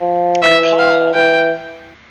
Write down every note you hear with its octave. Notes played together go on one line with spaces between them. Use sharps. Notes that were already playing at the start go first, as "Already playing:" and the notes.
Already playing: F3
E3 E5
F5
E3 G5